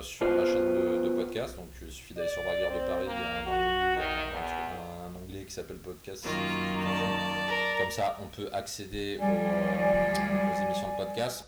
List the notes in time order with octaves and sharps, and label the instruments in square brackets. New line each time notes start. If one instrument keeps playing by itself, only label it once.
[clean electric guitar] F#2 B3 F4 C5
[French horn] D5
C4
A#3
F#4
D#3
E2
[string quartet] F#2 D#3 A#3 [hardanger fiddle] F4
[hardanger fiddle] D5 A5
[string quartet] A#4
[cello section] F3 G3 [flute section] D5 G#5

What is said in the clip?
sur ma chaîne de, podcast. Donc il suffit d'aller sur Dragueur de Paris. Il y a dans le menu il y a un, un onglet qui s'appelle podcast. Il suffit de cliquer dessus. Comme ça, on peut accéder aux, euh, aux émissions de podcast.